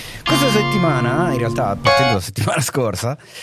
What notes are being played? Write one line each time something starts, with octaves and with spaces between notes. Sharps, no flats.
C#3 A#3 F4 D6
C#5 F5 F#5 G#5 C#6